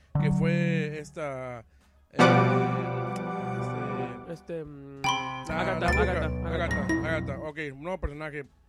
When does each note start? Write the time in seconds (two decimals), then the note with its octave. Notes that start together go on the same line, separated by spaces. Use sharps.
0.15 D3 F#3
2.19 B2 F3 G3 F#5 D6
5.04 C3 G5 B5 C6
5.49 B1
5.88 D2 A6 D7
6.71 G#2 F#3 A3 A#6
6.89 B1 F2 E4 A#6